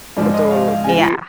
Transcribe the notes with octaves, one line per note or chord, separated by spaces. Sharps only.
G#2 F3 G#3 D5
D#5
F5
F5
G#5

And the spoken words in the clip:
Betul. Jadi